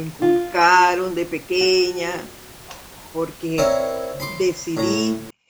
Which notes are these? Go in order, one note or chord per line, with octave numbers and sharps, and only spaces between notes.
F4
F#4
C4 E4 A#4 C#5 D5 A#5
B5 C6 D6
A2 A#5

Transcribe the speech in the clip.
inculcaron de pequeña, porque decidí